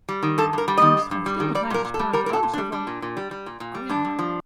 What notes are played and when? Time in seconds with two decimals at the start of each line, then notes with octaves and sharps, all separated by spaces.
0.09 G3
0.23 D#3
0.38 G2 A4
0.53 G2 A#4
0.68 G3
0.78 D#3 D#5
0.97 G2
1.11 G2
1.26 G3
1.40 D#3
1.55 G3 D5
1.70 A#2 A#4
1.85 A#2
1.94 A4
1.99 G3
2.13 G3 A#4
2.26 A#4
2.29 A#2 A4
2.43 A#2
2.54 D4
2.58 G3
2.72 G3 D4
2.87 A#2
3.02 A#2
3.17 G3
3.31 G3
3.46 A#2
3.60 A#2
3.75 G3
3.89 G2 D4
4.05 G2
4.19 F3